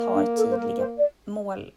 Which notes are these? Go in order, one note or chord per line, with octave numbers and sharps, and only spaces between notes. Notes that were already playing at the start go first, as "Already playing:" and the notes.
Already playing: A#3
D4
A4
C5
A#4
C5
D5